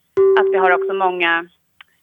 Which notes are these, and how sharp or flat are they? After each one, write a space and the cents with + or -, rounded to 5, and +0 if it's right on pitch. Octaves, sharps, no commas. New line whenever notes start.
G4 -25